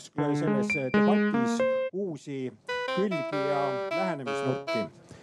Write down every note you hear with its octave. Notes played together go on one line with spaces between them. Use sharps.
D3
G#3
D7
G#3
A#3
C5
B4
C4
E4
G3
E4
C#3
E4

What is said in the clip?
selles debatis uusi külgi ja lähenemisnurki